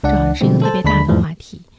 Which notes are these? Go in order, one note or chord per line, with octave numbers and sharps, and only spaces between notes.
C#2 D4 D5 F#5
B2 D3 F3 G#3 C4
A4 C5 A5
D#2 D3 G#3 D4 B5 B6
E2 G#2 E3 F3 G3 A3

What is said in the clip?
这好像是一个特别大的话题。